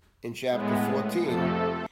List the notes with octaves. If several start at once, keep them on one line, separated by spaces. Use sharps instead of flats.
A2 G#3 B3
F2 C3 F3 A3 A4